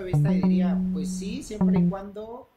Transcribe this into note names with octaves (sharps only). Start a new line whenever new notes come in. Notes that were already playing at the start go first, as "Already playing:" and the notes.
D3
F#3
F#3
F#3
F3